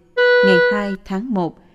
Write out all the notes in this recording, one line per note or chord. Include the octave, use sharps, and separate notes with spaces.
B4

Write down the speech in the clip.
ngày 2 tháng 1